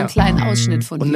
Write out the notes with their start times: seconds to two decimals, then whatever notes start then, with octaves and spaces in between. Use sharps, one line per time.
0.17 A1
0.38 A#2